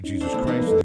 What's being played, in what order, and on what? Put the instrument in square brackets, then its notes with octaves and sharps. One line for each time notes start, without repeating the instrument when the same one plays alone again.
[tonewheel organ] C#4 D#4
[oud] C4 D4 A4
[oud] E3 [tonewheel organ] A3 B3
[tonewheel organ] E3 B3 D#4 [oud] A#3 B4 D#5
[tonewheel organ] G3 [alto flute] A4